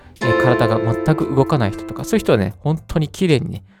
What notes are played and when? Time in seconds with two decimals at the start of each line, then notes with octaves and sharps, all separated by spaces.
0.21 E4 F4 A4 C5